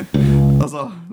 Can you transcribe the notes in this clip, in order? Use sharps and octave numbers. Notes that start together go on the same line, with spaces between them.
C#2